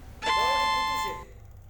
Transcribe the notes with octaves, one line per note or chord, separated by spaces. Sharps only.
A5 C6